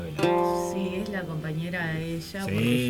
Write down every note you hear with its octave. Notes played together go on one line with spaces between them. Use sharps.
F3 G3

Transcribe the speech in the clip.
Velázquez. Sí, es la compañera de ella. Sí,